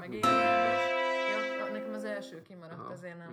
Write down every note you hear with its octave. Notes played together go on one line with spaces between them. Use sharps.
C4 E4 F4 E6